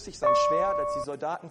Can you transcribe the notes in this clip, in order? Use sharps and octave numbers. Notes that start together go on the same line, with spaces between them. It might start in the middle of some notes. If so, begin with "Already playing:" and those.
D5 C#6